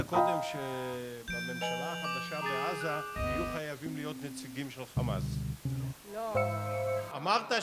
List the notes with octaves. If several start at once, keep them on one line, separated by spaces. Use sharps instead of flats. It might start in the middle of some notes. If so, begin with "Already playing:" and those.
D#5 F5 G5 A#5 B5 D#6
F3 G6 D7
B4 D#5 G#5 F7 F#7
D6
G#4 A#5 A6
F#6
G1 D2 B3 D#5 A#6
C4
C#2 B2 D3 G3
D1 C3 C#4
G#2 C5 E5 F5 E6 C#7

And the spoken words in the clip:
קודם שבממשלה החדשה בעזה יהיו חייבים להיות נציגים של חמאס. לא. אמרת